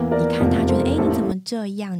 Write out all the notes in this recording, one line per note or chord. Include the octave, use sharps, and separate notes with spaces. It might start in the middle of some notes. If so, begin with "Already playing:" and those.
Already playing: E2 E3 A#3
A#4 D5
F1 E2 C3 F3
A4 C5
A1 A2 G3 A#3 A4 C5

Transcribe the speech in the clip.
你看他觉得，哎，你怎么这样？